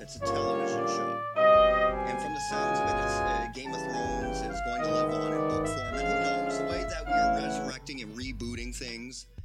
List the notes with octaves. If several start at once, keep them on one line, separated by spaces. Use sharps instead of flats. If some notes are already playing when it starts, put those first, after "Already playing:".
D3 G3 A#3 C#4 F4 C#5
D5
B2 G3 C4 D#5
G#5
B2 G#3 C#4 F4
C#3 E3 G3 A5
G#5
G5
F5
D#3 G#3 B3 D#4 D#5
E5
D5
E5
D3 F3 G#3 C#4 F4 F5
E5
E3 A3 C#4 E4 F5
F#5